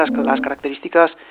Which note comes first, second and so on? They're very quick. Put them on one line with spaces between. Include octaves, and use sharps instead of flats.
D4 C4 A#3